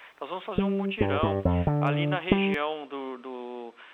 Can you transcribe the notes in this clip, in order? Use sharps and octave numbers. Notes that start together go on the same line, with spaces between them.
G3
G2
G2
F2
D3
G3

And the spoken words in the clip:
nós vamos fazer um mutirão ali na região do, do,